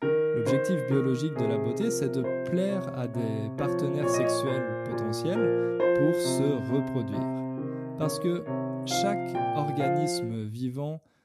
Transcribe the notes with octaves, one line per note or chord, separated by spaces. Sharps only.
D#3 A#4
D#3 C5
D#3 A#4
C3 G#4
F3 A#4
C3 C5
C3 C#5
C3
F3 C#5
A#2 C#5
D#5
C#5
A#2 C5
A#2
F3 A#4
F3 C5
C3
C3
C3
D#3
D#3 C#5
C3 C#5
F3 F5
A#2 G5
F3 F5